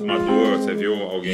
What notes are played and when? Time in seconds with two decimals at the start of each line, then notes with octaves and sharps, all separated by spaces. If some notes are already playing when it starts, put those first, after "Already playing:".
Already playing: G#3
0.08 F4
0.28 C4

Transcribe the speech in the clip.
com uma dor, você viu alguém.